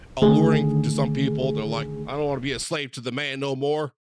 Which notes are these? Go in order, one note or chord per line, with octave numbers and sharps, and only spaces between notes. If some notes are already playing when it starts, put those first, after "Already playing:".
D3 D#3 A3 G#4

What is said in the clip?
alluring to some people. They're like, I don't want to be a slave to the man no more,